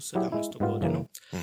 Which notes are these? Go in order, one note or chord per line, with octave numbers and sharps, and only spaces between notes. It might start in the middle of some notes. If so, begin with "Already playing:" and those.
F#3 E4 G4 G#4
G#3 E4
G#2 G3 B3 F4
F#2 C#3 E3 A#3